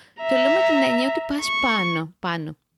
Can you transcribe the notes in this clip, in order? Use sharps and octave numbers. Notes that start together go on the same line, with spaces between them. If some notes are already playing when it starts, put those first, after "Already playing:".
E5 A#5
C#6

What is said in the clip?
Το λέω με την έννοια ότι πας πάνω, πάνω.